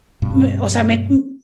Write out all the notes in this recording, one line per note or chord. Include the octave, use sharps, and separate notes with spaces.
G2 B2